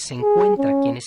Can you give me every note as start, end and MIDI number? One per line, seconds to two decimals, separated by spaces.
0.22 0.54 68
0.57 0.90 61